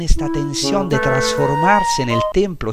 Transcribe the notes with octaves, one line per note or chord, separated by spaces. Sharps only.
E4
C#3
A3 B4
A#5
D#5 C6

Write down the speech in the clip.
esta tensión de transformarse en el templo